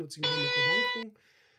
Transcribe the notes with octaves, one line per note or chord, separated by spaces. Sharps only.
B4